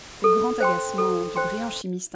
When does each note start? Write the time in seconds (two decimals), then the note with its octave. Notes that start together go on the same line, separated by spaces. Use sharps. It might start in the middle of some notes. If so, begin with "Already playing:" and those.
0.24 A4
0.60 C5 G5 C6
0.98 A4
1.36 C5 G5 C6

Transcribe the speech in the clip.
Au grand agacement du brillant chimiste